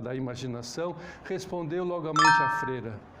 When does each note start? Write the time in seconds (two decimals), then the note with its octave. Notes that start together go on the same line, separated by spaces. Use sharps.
2.16 E6
2.19 D6
2.22 A6
2.25 A#5
2.27 G6